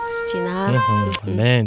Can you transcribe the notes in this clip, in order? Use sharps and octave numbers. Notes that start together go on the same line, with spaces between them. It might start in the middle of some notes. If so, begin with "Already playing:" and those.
Already playing: A#4
C5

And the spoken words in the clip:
хүсэж байна. Амен.